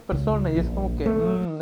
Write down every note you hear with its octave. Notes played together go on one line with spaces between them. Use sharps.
C#2
A#1
A3